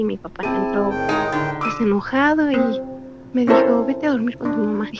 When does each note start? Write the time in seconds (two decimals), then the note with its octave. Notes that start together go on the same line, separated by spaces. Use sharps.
0.43 C4 E4 G#4 A5 D#7
0.90 A2 D#3 G5
1.09 G#3 D#4
1.32 D3 D#4
1.61 D6 E6 D#7
2.54 C4
3.47 C4 C#4 E4 A4 A#4 C5
4.45 D4